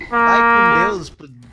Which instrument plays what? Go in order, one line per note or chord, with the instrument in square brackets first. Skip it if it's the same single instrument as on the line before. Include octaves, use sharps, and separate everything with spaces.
[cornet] A#3